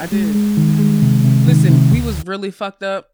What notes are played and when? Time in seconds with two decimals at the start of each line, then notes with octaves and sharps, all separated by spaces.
0.12 G#3
0.35 G#3
0.57 D#3
0.79 G#3
1.02 C3
1.24 C3
1.47 D#3
1.70 C3
1.92 D2